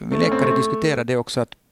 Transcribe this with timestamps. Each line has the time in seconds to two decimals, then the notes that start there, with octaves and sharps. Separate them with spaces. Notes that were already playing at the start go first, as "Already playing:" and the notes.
0.12 A3
0.22 C#4
0.32 C4
0.41 A3